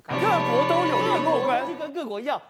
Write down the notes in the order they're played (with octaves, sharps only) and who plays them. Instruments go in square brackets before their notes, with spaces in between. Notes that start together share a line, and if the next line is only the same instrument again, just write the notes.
[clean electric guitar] C3 F3 B3 [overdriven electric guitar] D#4 D5 [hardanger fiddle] C#5 A5 [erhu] B5